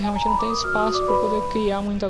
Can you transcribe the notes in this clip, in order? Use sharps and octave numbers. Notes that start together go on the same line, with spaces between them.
G#5
A#5
B5
D6
A#4 D#6
F#4 F6
F#4 D#6
D5 D6
B4 B5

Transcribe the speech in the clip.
realmente não tem espaço para poder criar muita